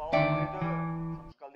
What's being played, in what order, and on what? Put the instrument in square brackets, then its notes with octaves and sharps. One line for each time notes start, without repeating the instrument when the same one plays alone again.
[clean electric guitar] D2 D#3 D5 [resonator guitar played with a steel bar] D4 E5 G5
[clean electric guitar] E3